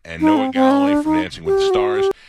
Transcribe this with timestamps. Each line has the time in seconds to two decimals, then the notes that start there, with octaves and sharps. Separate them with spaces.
0.21 D#4
0.37 C4
0.54 C4
0.71 C#4
0.87 D4
1.04 D#4
1.46 G4
1.71 F#4
1.96 G4